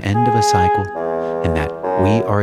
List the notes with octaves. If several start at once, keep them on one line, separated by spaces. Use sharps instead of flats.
G#4
E2
F#2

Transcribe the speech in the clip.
end of a cycle and that we are